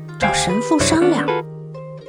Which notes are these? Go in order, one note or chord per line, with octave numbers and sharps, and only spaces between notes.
D2 C5 F5 G5 G#5
B4
C2 F#2 D4 E4 C5 C#5
B3 C#4 D4
F4 F#4 G#4 A4 B4